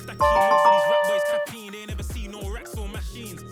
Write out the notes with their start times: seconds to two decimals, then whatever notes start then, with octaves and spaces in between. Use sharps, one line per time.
0.21 D5 A5 C6
0.35 G5 A#5
0.51 A5 C6
0.65 A#5 D6